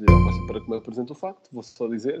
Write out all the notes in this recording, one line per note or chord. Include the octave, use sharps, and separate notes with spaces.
G1 F2 A#2 F3 C6 D7